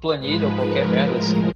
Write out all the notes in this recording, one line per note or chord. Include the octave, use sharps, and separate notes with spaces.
G#2 F3 G#3 B4
A#4
A2 F3 G#3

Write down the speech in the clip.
planilha ou qualquer merda assim.